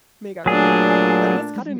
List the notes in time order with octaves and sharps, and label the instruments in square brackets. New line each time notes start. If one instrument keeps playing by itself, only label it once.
[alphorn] A#2 [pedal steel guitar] F#3 G#4 [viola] A3 D4